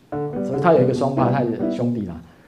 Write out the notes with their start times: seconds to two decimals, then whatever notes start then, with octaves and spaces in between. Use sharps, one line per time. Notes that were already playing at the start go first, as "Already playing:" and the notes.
0.12 D3
0.33 G3 B3
0.54 D3
0.75 G3 B3
0.95 B2
1.17 G3 B3 E4
1.37 B2
1.59 G3 B3 E4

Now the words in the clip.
啊，所以他有一个双胞胎的兄弟啦，